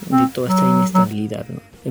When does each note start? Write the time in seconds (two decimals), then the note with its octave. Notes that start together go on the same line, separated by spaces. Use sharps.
0.11 C4
0.48 F#3
0.94 F#3